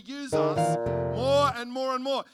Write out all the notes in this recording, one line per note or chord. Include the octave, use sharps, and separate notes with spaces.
D3 D#3 D4 G#4
A#2 D#3 E3 F5
F2 C3 A3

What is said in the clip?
use us more and more and more.